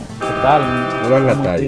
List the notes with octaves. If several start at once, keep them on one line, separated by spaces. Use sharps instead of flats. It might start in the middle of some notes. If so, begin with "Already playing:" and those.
E3 C4 D#4 G4